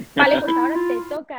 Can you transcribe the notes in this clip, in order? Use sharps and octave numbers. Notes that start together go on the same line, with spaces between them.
D#4
E4
F4